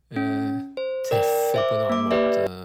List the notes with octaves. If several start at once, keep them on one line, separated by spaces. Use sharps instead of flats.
C#4
C5
A#4 D5 G5
C5 E5 D6
A#3 D6
G4 B4 D5 E5